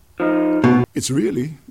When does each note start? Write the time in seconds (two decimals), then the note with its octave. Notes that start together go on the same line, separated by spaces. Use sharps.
0.20 F3 D#4
0.64 B2